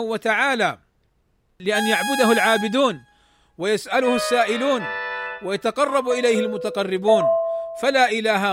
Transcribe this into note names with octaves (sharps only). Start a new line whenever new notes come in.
G#5
B4 C#5 D#5
G#3 C4 A4 A#4 D5
G3 B4 E5 A5
C6
D#5
B4
E5
C6